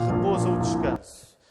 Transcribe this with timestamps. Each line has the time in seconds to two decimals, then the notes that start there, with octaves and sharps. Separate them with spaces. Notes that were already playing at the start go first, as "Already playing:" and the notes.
Already playing: A#2 F5
0.10 A#1
0.34 A#2
0.60 C2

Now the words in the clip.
repousa o descanso?